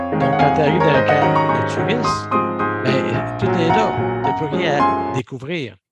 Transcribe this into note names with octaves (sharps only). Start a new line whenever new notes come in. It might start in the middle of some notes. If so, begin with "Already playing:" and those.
Already playing: F2 C#5 F5
D#3 G#3
C#5 F5
F#5
F2 F5 G#5
D#3 G#3 A#4
A#4 C#5
G#2 C5 D#5
D#5 F#5
D#3 F#3 C#4 F#5 A#5
A#5 C#6
G#2 A#5 C#6
D#3 F#3 C#4
G#2 C6 D#6
F3 G#3 C4 C6 D#6
G#2 C6 D#6
F3 G#3 C4
A#1
A#2 F#3
A#1 F#5 A#5
A#2 F#3
F#2 F#5 A#5
F3 G#3 C#4
F#2 G#5 C6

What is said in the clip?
Donc, quand tu arrives dans un camp naturiste, ben, tout est là. Tu n'as plus rien à découvrir.